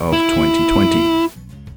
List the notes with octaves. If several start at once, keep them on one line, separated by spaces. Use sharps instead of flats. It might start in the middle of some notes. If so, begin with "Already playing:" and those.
E4